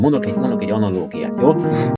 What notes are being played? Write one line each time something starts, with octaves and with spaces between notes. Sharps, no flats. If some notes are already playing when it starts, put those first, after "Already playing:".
G#3
A#3
G3
G#3
A#3
G#3
G3
D#3
F3
D#3
A#2
C3